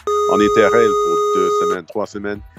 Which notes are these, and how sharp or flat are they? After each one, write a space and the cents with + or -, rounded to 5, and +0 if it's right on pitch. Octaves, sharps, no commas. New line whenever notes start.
G#4 +0 D#6 -5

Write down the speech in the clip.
en Interrail pour deux semaines, trois semaines